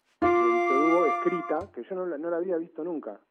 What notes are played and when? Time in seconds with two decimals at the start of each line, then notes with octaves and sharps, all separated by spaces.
0.22 F4 F5 D6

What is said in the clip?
de Víctor Hugo escrita, que yo no, la- no la había visto nunca.